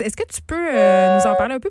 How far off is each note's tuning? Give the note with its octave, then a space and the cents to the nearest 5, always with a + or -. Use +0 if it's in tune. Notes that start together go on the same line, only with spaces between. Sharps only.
C#5 +0 F#5 +0